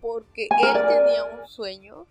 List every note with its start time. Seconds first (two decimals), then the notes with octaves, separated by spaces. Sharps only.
0.51 G#5
0.63 A#4
0.75 D5